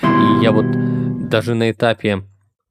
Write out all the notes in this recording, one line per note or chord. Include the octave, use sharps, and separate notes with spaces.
D#2 B2 G3 E4 C6